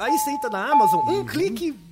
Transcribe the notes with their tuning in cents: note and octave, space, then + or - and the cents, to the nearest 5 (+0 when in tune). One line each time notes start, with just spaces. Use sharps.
A5 -35
A5 -25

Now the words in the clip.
Aí você entra na Amazon, um clique.